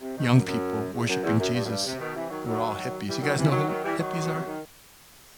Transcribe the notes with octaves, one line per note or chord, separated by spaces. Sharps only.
C3
B2 D#3
F#2
F#2
E2
F#2
E2
F#2
G2
F#2
G2
C3
B2 D#3
C3 E3
D#3 F#3
D#3 F#3
E3 G3
D#3 F#3
C3 E3
D#3 F#3
D#3 F#3
E3 G3
D#3 F#3
B2
C3
D#3